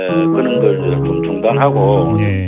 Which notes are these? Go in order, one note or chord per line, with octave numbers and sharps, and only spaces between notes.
E3 E4
G#3
B4
C#3
A#4
C#2 G#4
E3
G#3
C#3
C#2
E3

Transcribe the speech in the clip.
그런 걸 좀 중단하고 네.